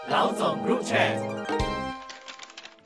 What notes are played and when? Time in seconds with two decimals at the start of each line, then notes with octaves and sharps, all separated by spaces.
0.11 E2 G#3 D5 F5
0.90 A2 C3 E3
1.49 G#3 B3 D#4 F#4 A4 A#4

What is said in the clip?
老总 Group Chat，